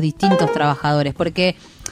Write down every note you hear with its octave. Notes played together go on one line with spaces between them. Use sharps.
G4
C5
G#4
A#4